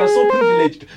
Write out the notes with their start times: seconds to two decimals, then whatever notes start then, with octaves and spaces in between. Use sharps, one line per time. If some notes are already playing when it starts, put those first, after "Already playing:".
Already playing: G#4
0.30 C5
0.41 A#4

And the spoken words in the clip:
are so privileged.